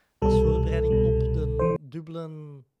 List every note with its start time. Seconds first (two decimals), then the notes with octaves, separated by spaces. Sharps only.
0.22 C2 B2 G3 A4
0.90 C2 B2 G3
1.59 E3 C5